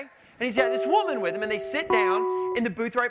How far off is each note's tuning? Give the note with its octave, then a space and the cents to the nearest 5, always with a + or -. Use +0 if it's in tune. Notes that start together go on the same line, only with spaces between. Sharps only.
G4 -15 E5 -10
F#4 +0 B5 +5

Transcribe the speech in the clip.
And he's got this woman with him and they sit down in the booth right